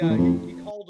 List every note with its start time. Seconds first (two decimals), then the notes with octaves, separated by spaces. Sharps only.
0.01 E3
0.10 A2
0.18 F2